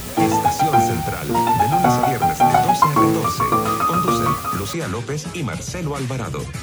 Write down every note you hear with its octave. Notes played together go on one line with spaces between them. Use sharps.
A2 E3 G5
A5
G#5
G5
A#2 G5
A#2
A#5
A5
G#5
G5
B2 F#5
F#5
G5
B2 G5
F#5
G#5
C6
A2 E3 C#6
D6
C#6
A2 E3 D6
D#6
D#6
D#6
A#2 D6
C#6
D#6